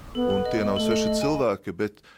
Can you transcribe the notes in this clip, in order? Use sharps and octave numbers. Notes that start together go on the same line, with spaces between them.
B3 A4
A4
D#5
D#5
A3 A4
D#5
D#5
G#5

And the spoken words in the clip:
un tie nav sveši cilvēki, bet,